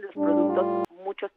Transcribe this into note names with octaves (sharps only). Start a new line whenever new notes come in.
A2 G3 D4
F4